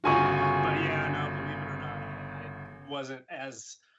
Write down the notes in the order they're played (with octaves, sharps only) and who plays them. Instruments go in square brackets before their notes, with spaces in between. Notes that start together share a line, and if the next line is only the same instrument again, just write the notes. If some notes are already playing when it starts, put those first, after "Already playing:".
[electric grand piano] G1 C#3 F#4 [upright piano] F4 G#5 C#6